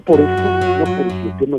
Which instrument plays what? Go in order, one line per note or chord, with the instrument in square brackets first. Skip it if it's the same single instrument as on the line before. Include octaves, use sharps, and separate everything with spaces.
[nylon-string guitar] F#2 [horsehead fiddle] F#4
[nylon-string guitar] F#2
F#3
F#3
F#2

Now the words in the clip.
por esto, no por el tema